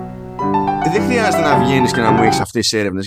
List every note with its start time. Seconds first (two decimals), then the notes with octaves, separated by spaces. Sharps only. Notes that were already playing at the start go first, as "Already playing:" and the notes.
Already playing: B2 F#3
0.39 G2 D3 G3 B5
0.54 A5
0.67 G5
0.82 F#5
0.95 G2 E3 G3
1.24 F#5
1.33 E5
1.42 F#5
1.51 F#2 C#3 G3 A5
1.80 A5
1.94 G6
2.07 F#2 C#3 E3 G3 A5
2.18 F#5
2.27 G5